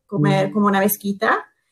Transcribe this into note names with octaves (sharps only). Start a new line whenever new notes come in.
D3